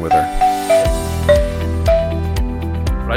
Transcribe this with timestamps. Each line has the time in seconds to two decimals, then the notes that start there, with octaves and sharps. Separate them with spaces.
0.11 F#5
0.41 F#5
0.70 E5
1.29 D5
1.88 E5